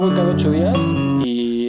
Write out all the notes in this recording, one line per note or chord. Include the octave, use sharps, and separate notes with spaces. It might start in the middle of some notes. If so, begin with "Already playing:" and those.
Already playing: F#3 D5
D3
F#2
F#2
E3 C#5
C#3